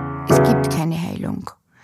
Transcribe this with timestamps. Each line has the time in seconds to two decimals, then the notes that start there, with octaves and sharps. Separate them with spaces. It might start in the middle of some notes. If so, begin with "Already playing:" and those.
Already playing: E2 C#3
0.30 E2 C#3 F#3 B3 E4